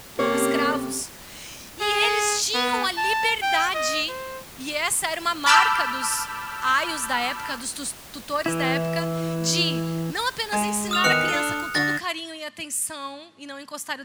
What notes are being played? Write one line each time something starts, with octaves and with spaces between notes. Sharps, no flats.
C3 A#3 C#4 G4 A4 C#5
G#4
B3
A5
G5
D#5
C5
A5 B5 D6 E6 F6 G6
E3 E4
G#3
D#6 F6 F7
E2 D#3 F#6 C#7
D4 A4
D3 A6 A#6